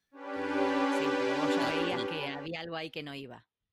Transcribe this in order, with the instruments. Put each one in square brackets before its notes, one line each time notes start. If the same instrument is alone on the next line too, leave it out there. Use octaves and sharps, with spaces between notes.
[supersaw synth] C#4 D4 G4 B4